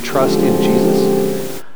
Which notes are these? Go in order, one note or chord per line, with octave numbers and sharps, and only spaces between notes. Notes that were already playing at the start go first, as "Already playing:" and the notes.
F#2 D3 F3 G#3 C4 G4
G4